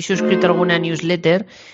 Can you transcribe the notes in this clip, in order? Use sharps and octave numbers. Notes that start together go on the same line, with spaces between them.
F3 A3 D#4 F#4 C5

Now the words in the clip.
suscrito a alguna newsletter